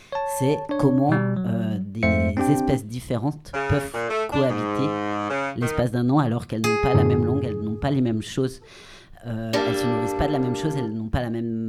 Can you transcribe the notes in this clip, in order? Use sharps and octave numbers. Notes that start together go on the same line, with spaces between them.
C#5 A5
D4 C#5
B2 G3
F#3
F2 A3 C5 E5 C#7
C4 D4 G4 G5
C#3
A#2
A3
D4
G#2
C#3
D#3
G#4
F#2 A2 D3
G3 A#3 D4 A4